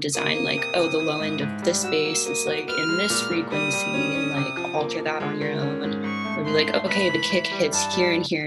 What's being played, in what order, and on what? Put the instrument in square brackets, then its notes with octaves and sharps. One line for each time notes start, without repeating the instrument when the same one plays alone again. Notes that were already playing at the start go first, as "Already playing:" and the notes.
[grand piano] A#3 [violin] D#6
[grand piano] A#3
C3
C3
E3
G#2
G#2
G3
[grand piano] F#4 [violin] E6
[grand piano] A#3
[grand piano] A#3 [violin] D#6
[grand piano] F#4
[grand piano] B3 [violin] F6
[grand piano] G#3
A#2
A#2
[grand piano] G3 [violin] D#6
[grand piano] G3
C#4
C#4
C3
F3
A#3
F3
G#3
D#3
C#4
G#2
[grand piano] G#2 [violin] C#6
[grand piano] A3
[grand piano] G#2 [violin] C6
[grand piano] A3
[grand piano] B3 [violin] B5
[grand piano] E3
E3
G3
[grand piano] G2 [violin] A5
[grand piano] G3